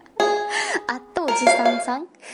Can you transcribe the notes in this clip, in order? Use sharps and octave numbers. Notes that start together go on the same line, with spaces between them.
G#4
A#4
F5
F5